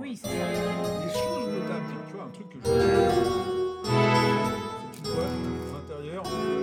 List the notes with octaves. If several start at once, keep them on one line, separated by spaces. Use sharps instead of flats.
F3 A3 C4 F4 G#4 D5
D#5
D#5
B4
D#3 F#3 A3
E2 B2 G3 A#3 A#4
F4
F4
F#4
F#4
B2 G#3 B3 E4 G#4 A4
G#4
A4
E2 B2 F#3 G#4
C#3 E3 A3 F#4